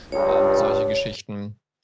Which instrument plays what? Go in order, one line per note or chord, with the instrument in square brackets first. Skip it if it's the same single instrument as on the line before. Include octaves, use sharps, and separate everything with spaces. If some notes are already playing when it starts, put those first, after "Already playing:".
[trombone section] C#2 G2 [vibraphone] C#5